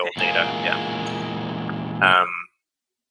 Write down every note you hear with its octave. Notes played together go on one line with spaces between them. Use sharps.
E2 A#2 G#3 A#3 G#4